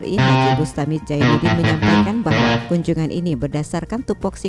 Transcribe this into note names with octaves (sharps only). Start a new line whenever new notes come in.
C3
B2
A#2
A2
A2
G#2
A2
A#2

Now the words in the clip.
RI Haji Bustami Jainuddin menyampaikan bahwa kunjungan ini berdasarkan tupoksi